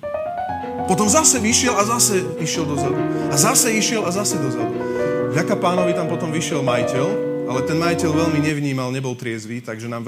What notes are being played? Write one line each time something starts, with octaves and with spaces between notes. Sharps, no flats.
D5
D#5
F5
F#5
F2 G#5
B3
F2 F#5
B3
F2
F#3
F2
F2
F#3 G#4
B2
B2
F#3
B3
B3
F#2
D3
F4
D#3 F#4
D#4
D#3 F4
A#3
D4
A#3 D#4
D3
B3
F3
F3
B2 F4
B2
A#3 D#4
B2
F#3 F4
B3 B4
F#3
B4
D5
D3
B2
F#3
A#3
F#3
A#3 D#5
A#3
B2
A#3
D3
B3
F3 D#5
F3 D5
D3 B4
B3
D3
F#3
F#2 B4
D3
F#2 F4
F#2
D3 D#4
D3